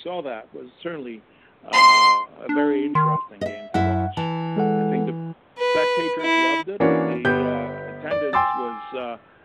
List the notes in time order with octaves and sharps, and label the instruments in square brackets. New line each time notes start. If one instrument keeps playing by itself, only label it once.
[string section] C6
[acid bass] D4
[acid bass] D#3 [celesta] C6
[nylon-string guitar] D#5 E5
[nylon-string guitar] F#2 E4 E5 [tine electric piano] F#5
[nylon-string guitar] E3 [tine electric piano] A5
[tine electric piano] G#3 A4 F#5
[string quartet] B4
E4
[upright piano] E3 A#3 C#4 D4 F#4 C#5
G1 B3 G4 G6
D5
G5 G#5 C6 D6 E6 A6